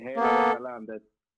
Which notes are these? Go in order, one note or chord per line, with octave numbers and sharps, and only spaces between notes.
A#3 B3 A4